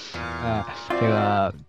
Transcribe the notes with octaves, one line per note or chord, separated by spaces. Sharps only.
E2 A#2 F5
C4 F4 F#4 D5 E5 G5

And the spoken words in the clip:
哎，这个